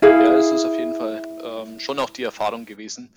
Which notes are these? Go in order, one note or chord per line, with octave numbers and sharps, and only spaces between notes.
E4 G#4 F5